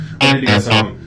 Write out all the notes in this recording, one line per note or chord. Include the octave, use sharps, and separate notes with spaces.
C#3
G#2
A2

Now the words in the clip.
Och det är det som,